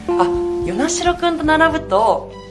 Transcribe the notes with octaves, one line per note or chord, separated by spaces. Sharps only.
F4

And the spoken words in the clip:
あ与那城君と並ぶと